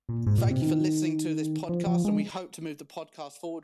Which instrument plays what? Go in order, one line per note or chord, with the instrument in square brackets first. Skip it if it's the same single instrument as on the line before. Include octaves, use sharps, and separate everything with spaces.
[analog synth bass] A#2
G#2
A#2
C3
D#3
F3
F3
G#3